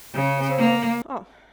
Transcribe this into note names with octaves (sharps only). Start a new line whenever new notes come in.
C#3
A#3